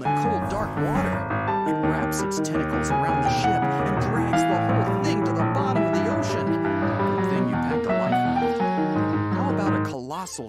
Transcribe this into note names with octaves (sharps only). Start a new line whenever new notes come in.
D3 G#5
F#2
G#1
G#1
D3
F#2
G#1
G#1
G3 A5
D#3
D#2
D#2
G3
D#3
D#2
D#2
C#3 G#5
D#2 G#5
E1 G5
E3 F#5
C#3
D#2
E1
E3
E3 F5
A2
A#1
G3
E3
A2
A#1
G3
E3 E5
G2
A1
G3
E3
G2
A1
G3
F#3
B2
E2
A#3
F#3 E5
B2
F#5
E2
G5
A#3
F#3 G#5
D#3
G#2
G#2
F#3
D#3
G#2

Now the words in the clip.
the cold, dark water. It wraps its tentacles around the ship and drags the whole thing to the bottom of the ocean. Good thing you packed a life raft. How about a colossal